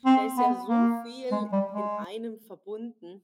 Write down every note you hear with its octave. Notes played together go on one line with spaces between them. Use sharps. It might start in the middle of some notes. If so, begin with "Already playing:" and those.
C4
B3
A#3
G#3
G3
G#3